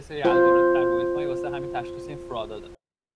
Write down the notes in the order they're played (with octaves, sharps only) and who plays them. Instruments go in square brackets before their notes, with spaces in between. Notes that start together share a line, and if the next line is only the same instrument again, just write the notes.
[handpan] F4 C5